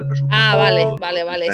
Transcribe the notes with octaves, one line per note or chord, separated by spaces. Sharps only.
C#3
A3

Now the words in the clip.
el presupuesto. Ah, vale, vale, vale.